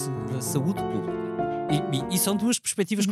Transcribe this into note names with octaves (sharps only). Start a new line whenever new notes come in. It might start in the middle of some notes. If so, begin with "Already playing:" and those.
Already playing: C#3 F#4
A2
F3
A3 F#4 F#5
A3 F4 F5
D3 F4 F5
G3 F#4 F#5
A#3
A#3